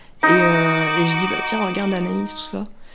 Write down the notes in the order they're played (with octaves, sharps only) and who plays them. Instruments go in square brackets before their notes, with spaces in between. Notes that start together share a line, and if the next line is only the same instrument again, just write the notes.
[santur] D#4 [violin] F#4 D6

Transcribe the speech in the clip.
Et, euh, et je dis, bah tiens, regarde Anaïs, tout ça.